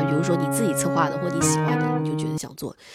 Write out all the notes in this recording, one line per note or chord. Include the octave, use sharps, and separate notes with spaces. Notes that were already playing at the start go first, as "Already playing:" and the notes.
Already playing: C#3 C#4
D#3 D#4
B3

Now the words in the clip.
比如说你自己策划的或你喜欢的，你就觉得想做；